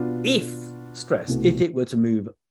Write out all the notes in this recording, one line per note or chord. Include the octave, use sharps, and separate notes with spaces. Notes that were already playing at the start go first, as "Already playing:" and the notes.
Already playing: B2 B3 D4 F4
C2 B2 A3